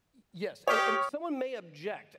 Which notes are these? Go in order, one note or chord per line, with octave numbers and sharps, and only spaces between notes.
G4 C#5 D#6 F6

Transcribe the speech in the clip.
Yes, and, and someone may object.